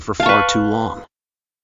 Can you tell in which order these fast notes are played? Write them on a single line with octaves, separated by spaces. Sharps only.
F5 A5 C#6 B4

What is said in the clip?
for far too long.